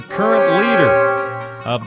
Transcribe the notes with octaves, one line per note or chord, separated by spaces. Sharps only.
C4 C#4 G4 C5 C#5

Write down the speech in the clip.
current leader of